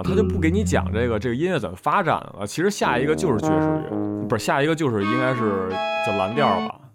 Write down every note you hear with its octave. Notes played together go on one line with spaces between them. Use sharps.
F2 F#3
D#2
D#3
G#2
D#4 C#6
A3
E5 G#5
A3 F#5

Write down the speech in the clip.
他就不给你讲这个这个音乐怎么发展了。其实下一个就是爵士乐，不是下一个就是应该是叫蓝调吧？